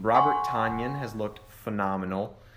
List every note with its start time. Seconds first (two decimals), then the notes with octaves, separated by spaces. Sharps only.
0.15 F#5 G#5 C6 C#6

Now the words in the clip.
Robert Tonyan has looked phenomenal.